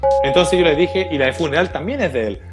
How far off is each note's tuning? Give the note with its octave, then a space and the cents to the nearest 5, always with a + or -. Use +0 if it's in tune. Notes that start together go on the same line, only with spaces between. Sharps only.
C#5 -30 G#5 +5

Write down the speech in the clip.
Entonces yo le dije, y la de Funeral también es de él.